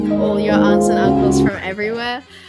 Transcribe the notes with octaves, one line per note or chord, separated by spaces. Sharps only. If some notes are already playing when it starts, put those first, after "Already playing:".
Already playing: D#2 D#3 G#3
D#5
A#4 C#5
D#2 D#3 G#3 G#4 C5
F4 G#4
F4
C#2 C#3 G#3 F#4
G#4
F#4